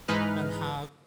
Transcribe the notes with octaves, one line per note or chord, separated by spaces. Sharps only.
G#2 E3 G#3 D#4 B4 F6